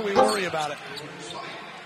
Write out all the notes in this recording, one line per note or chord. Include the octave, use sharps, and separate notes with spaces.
G#3 A3 C4 G4 G#4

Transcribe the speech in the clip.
we worry about it.